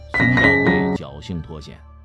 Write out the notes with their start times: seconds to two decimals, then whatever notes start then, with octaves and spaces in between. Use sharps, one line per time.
0.14 B6
0.19 F#2 A#6
0.37 A#6
0.43 C#3 B6
0.67 F#3 A#6